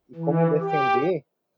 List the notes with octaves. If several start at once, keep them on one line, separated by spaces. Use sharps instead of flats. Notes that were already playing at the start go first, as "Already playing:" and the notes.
E3
G4